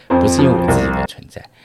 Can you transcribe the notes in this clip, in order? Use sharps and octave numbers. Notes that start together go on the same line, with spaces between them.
F2 C5
F3
C2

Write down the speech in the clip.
不是因为我自己的存在，